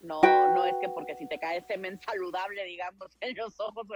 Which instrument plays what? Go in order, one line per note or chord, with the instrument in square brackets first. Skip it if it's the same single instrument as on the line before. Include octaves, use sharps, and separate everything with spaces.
[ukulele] F#4 B4 G5